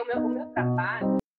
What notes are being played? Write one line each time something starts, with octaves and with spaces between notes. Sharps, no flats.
B3 D#4
B2
G3 C4 D#4